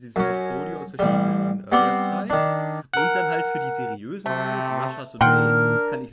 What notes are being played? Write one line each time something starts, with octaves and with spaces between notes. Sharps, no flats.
F#2 C#4
A1 G3
G3 B3 C4 D5 C6
D#3 D4
A#4 F#5
C3 A3
A#2 D#3 D4 A#4 F#5 G5 C6 F6